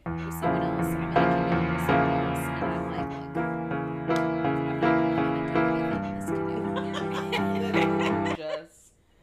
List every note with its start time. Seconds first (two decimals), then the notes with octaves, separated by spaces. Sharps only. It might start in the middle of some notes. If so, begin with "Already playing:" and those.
0.06 E2
0.43 C#3 F3 A#3 E4
0.79 E2
1.16 C#3 F3 A#3 E4
1.52 E2
1.89 C#3 F3 A#3 E4
2.26 E2
2.62 C#3 F3 A#3 E4
2.98 C#3
3.35 E3 A#3 E4
3.71 C#3
4.08 E3 A#3 E4
4.44 C#3
4.82 E3 A#3 E4
5.18 C#3
5.54 E3 A#3 E4
5.91 G2
6.28 E3 G3
6.64 G2
7.01 E3 G3
7.38 G2
7.74 E3 G3
8.10 G2